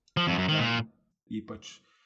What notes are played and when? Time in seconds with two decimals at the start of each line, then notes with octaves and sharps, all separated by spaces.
0.17 F3
0.28 F2
0.38 F#2
0.49 D#3
0.59 A#2